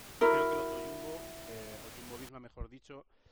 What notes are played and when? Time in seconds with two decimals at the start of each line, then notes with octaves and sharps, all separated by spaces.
0.21 E4 F#4 A#4